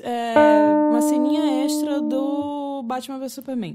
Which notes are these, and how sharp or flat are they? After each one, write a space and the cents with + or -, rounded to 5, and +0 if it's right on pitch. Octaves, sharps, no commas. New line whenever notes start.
D4 +40